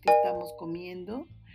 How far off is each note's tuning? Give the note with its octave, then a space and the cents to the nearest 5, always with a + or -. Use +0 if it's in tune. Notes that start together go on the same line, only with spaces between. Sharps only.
A#4 +25 D#5 -45 G#5 -30